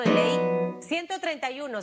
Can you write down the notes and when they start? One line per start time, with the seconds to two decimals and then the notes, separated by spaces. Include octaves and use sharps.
0.05 F3 F#3 B3 D4 D#4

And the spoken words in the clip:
de ley 131,